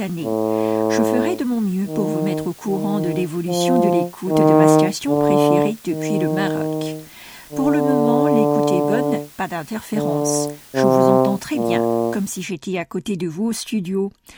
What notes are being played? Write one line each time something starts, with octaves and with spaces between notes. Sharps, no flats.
A2
D#3
D#3
F3
D#3
D3
D#3
D3
D3
C3
A#2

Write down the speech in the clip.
année. Je ferai de mon mieux pour vous mettre au courant de l'évolution de l'écoute de ma station préférée depuis le Maroc. Pour le moment, l'écoute est bonne, pas d'interférence. Je vous entends très bien, comme si j'étais à côté de vous au studio.